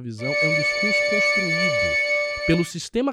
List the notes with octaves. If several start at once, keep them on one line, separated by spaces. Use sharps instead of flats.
D5 C#7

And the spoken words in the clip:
visão é um discurso construído pelo sistema